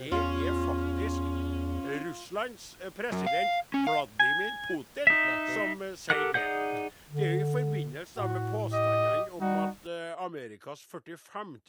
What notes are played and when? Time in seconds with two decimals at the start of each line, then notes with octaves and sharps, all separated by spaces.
0.12 E2 C#4 F4
3.12 F#2
3.26 F5
3.74 C#4
3.87 F5
4.20 G#5
5.07 D#4 E5
6.10 G4 A4 A#4 F#5 F#6
6.34 D#4 G#4 D5 F#5 G6
7.10 D3
8.16 A2 F#4
8.71 G4 D#5
9.39 G3 D#4 F#4